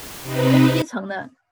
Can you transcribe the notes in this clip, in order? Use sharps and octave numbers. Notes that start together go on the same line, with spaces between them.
C3 C4 D#4 B4